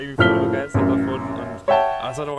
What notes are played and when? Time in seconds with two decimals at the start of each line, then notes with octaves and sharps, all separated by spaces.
0.18 F#1 A2 F3 F6 B6 G7
0.74 A1 F#2
1.68 C#5 E5 F#5 G5 A5